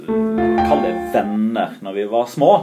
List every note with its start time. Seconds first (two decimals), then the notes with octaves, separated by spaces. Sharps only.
0.08 A3
0.38 F4
0.58 G5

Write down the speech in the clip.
Kall det venner når vi var små.